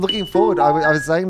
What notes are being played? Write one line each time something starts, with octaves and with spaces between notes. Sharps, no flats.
F#7
F4
G#5
G#6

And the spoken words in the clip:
looking forward. I, w- I was saying